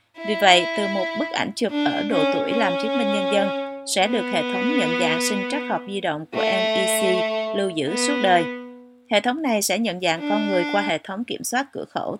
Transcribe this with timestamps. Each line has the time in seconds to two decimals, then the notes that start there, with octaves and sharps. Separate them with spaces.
0.18 E4
1.70 D4
2.10 C#4
2.49 C#4
4.02 B3
6.34 A3
7.87 B3
10.19 D4